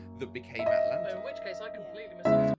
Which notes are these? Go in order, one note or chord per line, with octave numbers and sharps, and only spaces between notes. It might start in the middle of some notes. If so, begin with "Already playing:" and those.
Already playing: F#2 A#3
E5
D#5
E2 C#3 G#3 E5